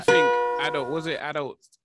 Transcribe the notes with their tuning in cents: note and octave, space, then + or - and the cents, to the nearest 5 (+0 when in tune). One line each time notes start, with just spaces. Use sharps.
F4 +45 B4 -30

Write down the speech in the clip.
think adult was it adult